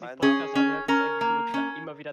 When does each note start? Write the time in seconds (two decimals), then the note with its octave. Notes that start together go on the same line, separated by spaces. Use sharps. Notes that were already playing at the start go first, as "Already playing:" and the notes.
0.22 C#4 G#4
0.55 C#4
0.88 C#4 A#4
1.21 A#3
1.54 C#4